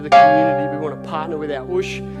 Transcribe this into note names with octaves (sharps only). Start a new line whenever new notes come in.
C#5 F5 G#5 D6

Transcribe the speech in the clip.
the community. We want to partner with our USH